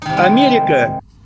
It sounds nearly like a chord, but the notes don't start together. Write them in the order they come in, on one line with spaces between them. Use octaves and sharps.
D#4 D#3 C3 G3 G#3